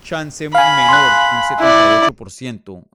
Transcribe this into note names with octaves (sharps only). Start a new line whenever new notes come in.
F5 G#5 B5
C6 F#6
E4 D5